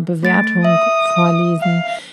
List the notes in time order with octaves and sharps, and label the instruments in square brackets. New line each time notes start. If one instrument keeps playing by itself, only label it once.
[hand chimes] A3 A6 D7
[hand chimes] E5 [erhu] D#6
[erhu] F5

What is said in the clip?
Bewertung vorlesen,